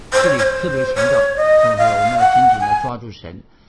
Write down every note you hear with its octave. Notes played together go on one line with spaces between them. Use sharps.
C5
C#5
C#5
C5
C#5
D#5
F5
F#5
G#5